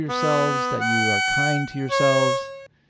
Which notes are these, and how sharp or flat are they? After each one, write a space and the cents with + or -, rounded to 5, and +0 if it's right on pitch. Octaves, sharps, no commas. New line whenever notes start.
B3 +15
F#5 +35
C#5 -25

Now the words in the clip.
yourselves, that you are kind to yourselves,